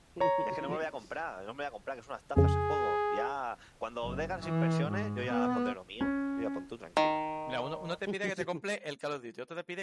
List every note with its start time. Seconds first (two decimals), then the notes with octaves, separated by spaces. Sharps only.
0.20 C#5 A#5
2.37 F2 C#3 G#4
4.04 F#1
4.41 E3
4.87 G#2
5.26 B3
6.01 C#4
6.97 D#3